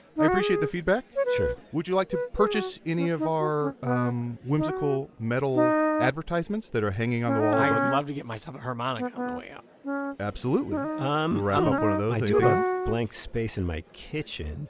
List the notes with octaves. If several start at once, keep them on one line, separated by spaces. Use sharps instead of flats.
D#4
F#4
G#4
C#5
B4
B4
B4
G#4
F#4
C#4
D#4
F#4
C#4
B3
D#4
F#4
D#4
C#4
D#4
C#4
B3
B3
C#4
D#4
C#4
D#4
F#4
D#4
C#4
D#4
G#4
F#4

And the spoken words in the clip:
I appreciate the feedback. Sure. Would you like to purchase any of our um, whimsical metal advertisements that are hanging on the wall I above would you? love to get myself a harmonica on the way out. Absolutely. Um, Wrap I'm- up one of those. I do have else? a blank space in my kitchen.